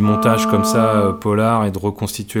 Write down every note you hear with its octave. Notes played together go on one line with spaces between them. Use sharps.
A3 D6